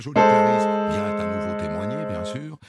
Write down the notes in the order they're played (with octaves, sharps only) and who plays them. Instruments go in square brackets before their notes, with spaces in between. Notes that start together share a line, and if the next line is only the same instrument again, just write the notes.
[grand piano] G#3 A4 C5